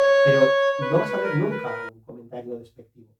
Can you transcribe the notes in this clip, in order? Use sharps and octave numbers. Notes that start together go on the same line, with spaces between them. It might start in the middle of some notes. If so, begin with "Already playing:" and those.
Already playing: C#5
B4
B4
B4
A#4
B4
A#4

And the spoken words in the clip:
Pero no vas a ver nunca un comentario despectivo.